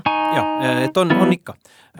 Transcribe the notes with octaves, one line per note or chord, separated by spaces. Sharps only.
D#4 G#5 C#6
F3 G3 B3 E4 F4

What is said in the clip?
ja, et on, on ikka,